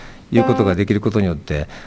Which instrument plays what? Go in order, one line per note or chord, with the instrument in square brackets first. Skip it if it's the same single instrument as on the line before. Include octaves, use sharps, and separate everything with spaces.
[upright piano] C4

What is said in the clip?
いうことができることによって